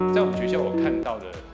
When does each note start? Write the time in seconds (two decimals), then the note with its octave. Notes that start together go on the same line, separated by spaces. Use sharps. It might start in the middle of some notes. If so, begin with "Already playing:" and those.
Already playing: F#3 D4 F#4 A#4 D#5
0.14 F#4
0.34 D#5
0.53 B4
0.74 E4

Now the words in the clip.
在我们学校，我看到的